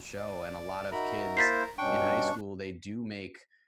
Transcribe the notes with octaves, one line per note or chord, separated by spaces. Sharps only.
D5
D#4 F#4 A#4 E5 B5
A#3 E4 C5 A6 B6 C7
G2 B2 C#4 D4 G5 C#6